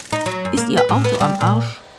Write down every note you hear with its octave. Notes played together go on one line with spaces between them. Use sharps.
D#4
F#3
F#2
A#3
B4
A2
B3
G3
A#2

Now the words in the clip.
Ist ihr Auto am Arsch,